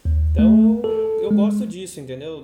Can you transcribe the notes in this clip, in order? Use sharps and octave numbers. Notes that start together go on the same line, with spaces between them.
D#2
A3
A4
G#3